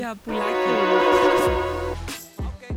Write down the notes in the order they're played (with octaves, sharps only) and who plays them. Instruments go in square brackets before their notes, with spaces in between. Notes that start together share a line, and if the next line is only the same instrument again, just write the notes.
[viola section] D#4 F4 F#4 B4 C#5